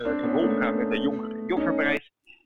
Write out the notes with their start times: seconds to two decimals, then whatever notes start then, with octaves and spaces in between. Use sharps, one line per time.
0.05 C4 D4
0.23 B3 C#4
0.36 A#3
0.43 A3 B3
1.57 C#4 D#4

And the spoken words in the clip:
in Wolfga met de Jonker en Jofferprijs.